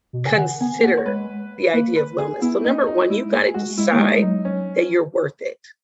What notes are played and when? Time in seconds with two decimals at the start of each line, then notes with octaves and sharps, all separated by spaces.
0.13 B2
0.25 C#3 G#5
0.37 D#3 F#5
0.61 B3 G#5
0.83 A#3 F#5
0.97 C#5
1.06 G#3 B4
1.73 A#3 B4
1.96 B4
2.18 G#4
2.42 B3 E4
2.64 A#3 D#4
2.87 D#4
3.10 G#3 E4
3.32 A#3 G#4
3.54 G#3 F#4
3.77 G#3 E4
3.92 A#3
4.00 G#3 D#4
4.18 G#3
4.22 F#3 D#4
4.45 C#4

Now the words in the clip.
consider the idea of wellness. So, number one, you've got to decide that you're worth it,